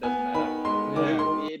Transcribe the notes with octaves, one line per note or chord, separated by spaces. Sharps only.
B3 G#5
D#3 B5
G#3 C6
D#3 D6
C6
D#3